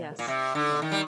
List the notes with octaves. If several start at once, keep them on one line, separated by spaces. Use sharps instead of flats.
A#2
C3
D3
D#3
G3